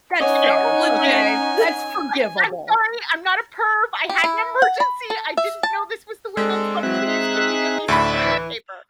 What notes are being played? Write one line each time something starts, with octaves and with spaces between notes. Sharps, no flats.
C#4 D#4 C#5 D#5 F#5 G#5
G4
E4
F#5
B5
A4
E5
A5
G#3 C4 D4 A4
E3 F#3 C4 E5 F#6
D#4 G#4
D2 A2 D5 E5 B5 E6
E3